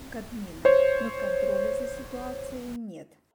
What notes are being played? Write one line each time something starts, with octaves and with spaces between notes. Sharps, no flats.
C5 C#5